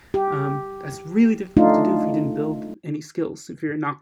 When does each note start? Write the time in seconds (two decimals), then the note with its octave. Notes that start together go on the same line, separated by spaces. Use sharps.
0.14 G4
1.57 A3 D4 D#4 F4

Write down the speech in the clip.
Um, that's really difficult to do if you didn't build any skills, if you're not